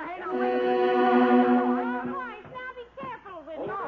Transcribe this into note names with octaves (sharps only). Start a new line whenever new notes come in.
B3 F#4